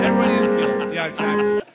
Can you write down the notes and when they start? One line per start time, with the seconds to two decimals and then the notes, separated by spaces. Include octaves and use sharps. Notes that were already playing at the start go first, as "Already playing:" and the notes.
Already playing: G3 A#3 C4
0.23 G#3
1.19 G#3